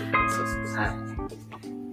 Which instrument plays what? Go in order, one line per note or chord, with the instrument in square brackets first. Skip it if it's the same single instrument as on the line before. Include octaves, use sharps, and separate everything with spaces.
[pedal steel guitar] C#5 C6 D#6